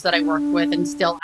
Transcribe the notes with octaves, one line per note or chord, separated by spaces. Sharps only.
D4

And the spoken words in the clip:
that I worked with and still